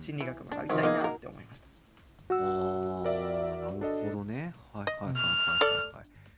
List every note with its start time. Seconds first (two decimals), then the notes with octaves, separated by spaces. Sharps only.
0.20 E3
0.52 D4
0.70 C3 D#3 F3 F#3
0.83 A#3 B3 D#4 G#4 D#5
1.01 F#4 A#4
2.30 F#4 F#5 E6
3.04 A#4 D5 E5
3.81 D4 A4 D#5
4.87 D#5
5.16 F6
5.61 A4 D5